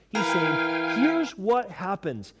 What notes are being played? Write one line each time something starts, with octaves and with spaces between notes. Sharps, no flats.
E3 A#4 B4 F5 G5 G#5 F6